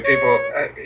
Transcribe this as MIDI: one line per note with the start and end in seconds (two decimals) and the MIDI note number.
0.04 0.47 73